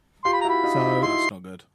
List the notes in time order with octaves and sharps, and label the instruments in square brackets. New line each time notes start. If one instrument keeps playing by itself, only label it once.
[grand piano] F4 G4 [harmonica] C6
[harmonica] B5
A#5
[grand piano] E4 F#4 [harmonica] B5
[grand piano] D#4 F4
D#4
E4
[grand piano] E4 [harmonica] C6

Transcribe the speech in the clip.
So That's not good.